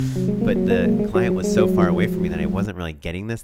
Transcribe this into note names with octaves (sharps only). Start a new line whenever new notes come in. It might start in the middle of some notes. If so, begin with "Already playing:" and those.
Already playing: C3
F#3
G#3
A#3
F#3
A#3
G#3
G#3
F#3
F#3
G#3
F#3
F3